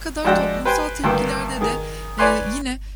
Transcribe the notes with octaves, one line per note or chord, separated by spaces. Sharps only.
F2 G#3 D4 F#4 F#5 G5
B4 C5 G5 G#5
D2 G2 D#3 A#3 G5
D#3 G#4
B4 C#5 D5 G#5 C6 F#6